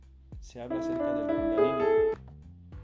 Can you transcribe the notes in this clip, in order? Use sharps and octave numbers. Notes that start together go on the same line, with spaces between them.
E4
D4
E4
G#4
A4